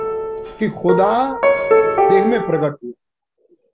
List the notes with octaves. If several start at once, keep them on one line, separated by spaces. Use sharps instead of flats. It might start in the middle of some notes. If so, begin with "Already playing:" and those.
Already playing: A4
A#4
C#5
A4
G4